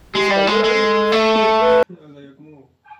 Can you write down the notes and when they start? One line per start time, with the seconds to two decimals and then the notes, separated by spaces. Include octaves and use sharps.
0.14 G#3 G4
0.30 G3
0.47 G#3 A4
0.64 G#3
1.12 A3
1.61 B4